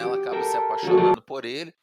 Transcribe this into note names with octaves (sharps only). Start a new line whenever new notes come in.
G4
A4 A#4 E5 G5
F#3 G#3 A#3 A4
F#3 A3 F4 D5